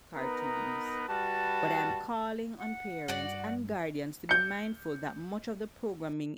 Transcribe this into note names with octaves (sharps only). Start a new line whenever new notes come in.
B3 D#4 A#4 B4 A#5
G3 F#4 B4 A5
F#5
G2 F#4 D5
G6 C#7